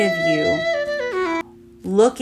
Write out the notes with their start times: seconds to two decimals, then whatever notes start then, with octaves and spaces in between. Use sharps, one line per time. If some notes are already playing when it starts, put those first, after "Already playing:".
Already playing: E5
0.74 D5
0.87 D5
1.00 B4
1.13 F#4
1.26 E4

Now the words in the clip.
of you look